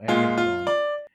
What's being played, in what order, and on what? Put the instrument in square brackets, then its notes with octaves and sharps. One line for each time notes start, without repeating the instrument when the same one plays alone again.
[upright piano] A#2 G#3 F4
F4
D5